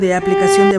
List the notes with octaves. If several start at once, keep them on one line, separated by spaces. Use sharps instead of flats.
G4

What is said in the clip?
de aplicación de